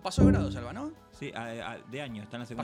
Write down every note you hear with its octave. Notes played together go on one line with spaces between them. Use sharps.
C#2 G2